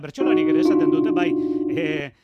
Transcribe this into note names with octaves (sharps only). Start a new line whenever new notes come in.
D#4 F#4
D4 F4